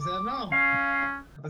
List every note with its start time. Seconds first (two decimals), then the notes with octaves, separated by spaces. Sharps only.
0.02 D6
0.52 C#4 F5